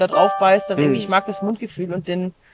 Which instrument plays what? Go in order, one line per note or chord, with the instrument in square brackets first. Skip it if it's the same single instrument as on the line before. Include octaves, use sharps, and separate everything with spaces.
[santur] D5 G5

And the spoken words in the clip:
da drauf beißt, dann irgendwie, Hm. ich mag das Mundgefühl und den